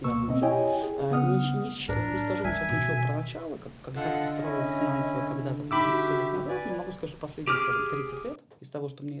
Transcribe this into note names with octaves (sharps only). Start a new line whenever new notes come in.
D2 B2 A#3 C#6 E6
B2 C4 D#5
E4 G4 C#5 D#5 G5 G#5
G#4
C#3 B3 F#5 D#6 F6
A2 D4 A#4
G#3 E5 G#5
B2 D#3
D3 F4 A4 D#5 F#5
C#4 E4 G#5
D#4 G4 E5 B5 D6 E6
F#4
B4 D5 G#5
G4 G#4 D6 F6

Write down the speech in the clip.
невозможно. А, не, не, не скажу вам сейчас ничего про начало, как, как, как это строилось финансово когда-то там сто лет назад, но могу сказать, что последние, скажем, 30 лет из того, что мне